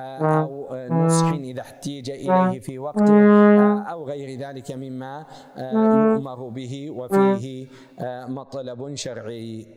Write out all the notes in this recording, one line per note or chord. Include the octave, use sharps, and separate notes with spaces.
D#3
E3
F#3
G#3
A3
G3